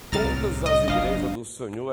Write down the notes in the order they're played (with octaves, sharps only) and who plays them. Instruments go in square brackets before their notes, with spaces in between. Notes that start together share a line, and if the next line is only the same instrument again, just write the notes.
[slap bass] C2 A2 [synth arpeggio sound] A#5 F6 A6
[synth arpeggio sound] D#5
[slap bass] F#1 C3 D4 [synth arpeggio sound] D#5 F5 A#6